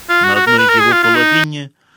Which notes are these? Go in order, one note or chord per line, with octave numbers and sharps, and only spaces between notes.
F4
F#4
F#4
A#4
B4
A#4
G#4
F4
F4
D#4